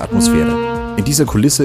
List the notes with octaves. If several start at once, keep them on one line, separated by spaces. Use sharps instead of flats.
A#3